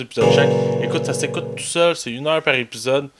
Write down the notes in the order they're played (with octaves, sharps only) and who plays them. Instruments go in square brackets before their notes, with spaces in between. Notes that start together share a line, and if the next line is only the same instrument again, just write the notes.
[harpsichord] A#2 C#3 E3 F#3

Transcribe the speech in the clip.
épisodes chaque. Écoute, ça s'écoute tout seul, c'est une heure par épisode.